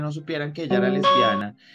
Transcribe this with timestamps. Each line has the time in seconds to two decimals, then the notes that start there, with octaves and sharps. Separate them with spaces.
0.71 G3 F#4
1.04 C#5 C#6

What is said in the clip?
no supieran que ella era lesbiana